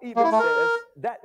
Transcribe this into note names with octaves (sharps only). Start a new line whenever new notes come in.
A#3
E4
A3
A#4